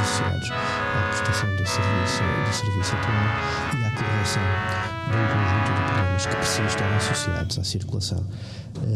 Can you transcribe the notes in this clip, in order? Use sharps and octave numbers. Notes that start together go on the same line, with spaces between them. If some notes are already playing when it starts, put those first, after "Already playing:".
Already playing: G#2 F#3 B3 F#5
G#2 G#3 B3 E5
C#5
D5
B2 F#3 B3 E5
D5
B4
E2 C#3 G#3
A4
G#4
A4
A2 F#3 A3 G#4
F#4
E4
C#3 E3 B3 C#4
C#4
C#4
F#2 D3 A3
D4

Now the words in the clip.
associados à prestação do serviço, do serviço atual e à correção de um conjunto de problemas que persistem associados à circulação